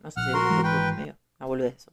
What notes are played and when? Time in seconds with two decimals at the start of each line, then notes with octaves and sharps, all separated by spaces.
0.17 A#1 F#5 F6
0.34 F#4 A#4 C6
0.50 G#1 E3 G#3
0.64 B4 G5